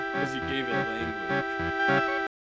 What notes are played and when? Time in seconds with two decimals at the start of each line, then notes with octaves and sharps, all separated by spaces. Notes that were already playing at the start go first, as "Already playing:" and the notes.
Already playing: E4 G4
0.13 C#3 G3 C#4
0.42 E2
0.71 C#3 G3 C#4
1.00 E2
1.29 C#3 G3 C#4
1.59 E2
1.79 G5
1.88 C#3 G3 C#4 F5
1.97 E5
2.08 C#5